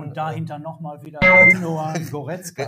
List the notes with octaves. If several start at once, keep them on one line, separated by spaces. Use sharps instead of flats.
F#3 C7